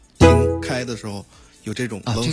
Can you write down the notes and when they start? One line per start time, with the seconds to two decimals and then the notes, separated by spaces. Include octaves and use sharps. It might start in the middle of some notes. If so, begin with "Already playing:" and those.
0.21 B1 F2 E4 G#4 B4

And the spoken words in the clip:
停开的时候有这种啊，冷水。